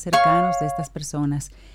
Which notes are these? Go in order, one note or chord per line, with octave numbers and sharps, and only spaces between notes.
C#5 F5 C#6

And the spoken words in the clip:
cercanos de estas personas